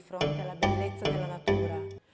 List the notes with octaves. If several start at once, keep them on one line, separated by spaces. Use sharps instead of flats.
D3
G2 G4
D3
G2